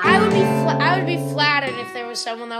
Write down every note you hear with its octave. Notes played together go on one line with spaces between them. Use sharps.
F#2 A3 F#4 G4 A4
C#3 A3 C4 D#5 G5 A5
F#4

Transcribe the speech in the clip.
I would be fla- I would be flattered if there was someone that